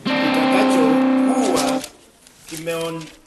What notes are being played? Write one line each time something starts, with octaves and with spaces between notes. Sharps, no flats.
C4 D4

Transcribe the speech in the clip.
kitakachokuwa kimeon,